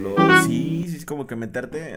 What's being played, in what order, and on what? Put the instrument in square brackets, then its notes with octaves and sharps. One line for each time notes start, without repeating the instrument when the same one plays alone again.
[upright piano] E3 G3 C#4 E4 [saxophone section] G4
[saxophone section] F#4